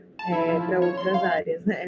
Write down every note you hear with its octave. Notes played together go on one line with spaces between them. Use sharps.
A5
E4
F3
C#5
C6
F5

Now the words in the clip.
é, para outras áreas, né?